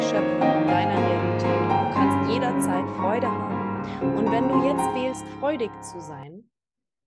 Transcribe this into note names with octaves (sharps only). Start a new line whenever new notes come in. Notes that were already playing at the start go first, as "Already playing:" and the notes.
Already playing: D#3 A#3 D#4 C5 C#5 D#5
F2 C#5
D#3 A#3 D#4 D#5 G5
G#1 F5 G#5
G#2 F3 A#3
G#1
G#2 F3 A#3
G1 G5 A#5
G2 G3 C#4 G#5 C6
G1
G2 G3 C#4
G#2 A#5 C#6
G3 A#3 A#5 C#6
G#2 G#5 C6
G3 A#3
C#2
C#3 F3 C4
C#2 A#5 C#6
C#3 F3 C4 G#5 C6
G#2 G5 A#5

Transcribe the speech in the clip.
Schöpferin deiner Realität und du kannst jederzeit Freude haben. Und wenn du jetzt wählst, freudig zu sein,